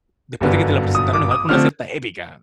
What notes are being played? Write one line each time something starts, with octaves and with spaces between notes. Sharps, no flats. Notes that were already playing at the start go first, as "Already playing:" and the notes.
G1 F#2 D3 F#3 B3
D#6
D6
D#6
D3 F3 A3 C4 F6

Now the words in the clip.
después de que te la presentaron igual con una cierta épica.